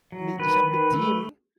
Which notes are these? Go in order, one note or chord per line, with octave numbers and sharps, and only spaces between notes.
F#3
D#3 B4
D#3
A3